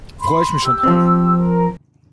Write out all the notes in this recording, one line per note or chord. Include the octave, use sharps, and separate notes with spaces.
B5 C6
G4 E6
F3 C4
A#4